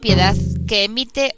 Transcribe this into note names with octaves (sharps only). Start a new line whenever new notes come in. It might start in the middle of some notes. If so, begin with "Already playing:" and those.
E2 C3 F#3